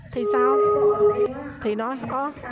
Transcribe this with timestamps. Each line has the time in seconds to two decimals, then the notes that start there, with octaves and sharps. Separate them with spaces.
0.15 G#4